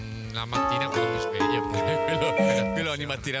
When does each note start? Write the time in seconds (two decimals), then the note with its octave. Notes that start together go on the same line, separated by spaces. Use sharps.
0.54 C#4 A4 D#6
0.92 F4 A4 B4 C#5
1.40 D4 G#4 A#5
1.73 A#4 E5
2.37 G3 C#5 D7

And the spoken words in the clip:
la mattina quando mi sveglio. quello, quello ogni mattina.